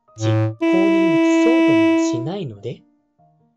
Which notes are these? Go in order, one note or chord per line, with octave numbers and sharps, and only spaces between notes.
A2
E4